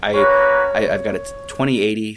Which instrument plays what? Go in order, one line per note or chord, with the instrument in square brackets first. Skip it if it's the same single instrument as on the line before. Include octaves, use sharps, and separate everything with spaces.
[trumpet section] A#3 C#4 F#4 B4 [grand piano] C#5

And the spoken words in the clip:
I, I I've got a 2080,